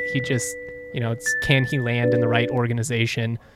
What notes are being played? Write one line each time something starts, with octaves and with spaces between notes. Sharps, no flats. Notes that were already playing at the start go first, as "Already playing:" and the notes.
Already playing: D4 B4 B6
A6
D4 F#4 B4 D5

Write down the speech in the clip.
He just, you know, it's can he land in the right organization?